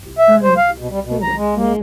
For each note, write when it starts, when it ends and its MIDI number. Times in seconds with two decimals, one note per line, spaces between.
0.18 0.35 76
0.43 0.54 72
0.57 0.70 77
0.78 0.88 47
0.91 1.00 55
1.05 1.16 47
1.22 1.35 82
1.36 1.55 56
1.56 1.72 58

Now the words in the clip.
はい、そうですね。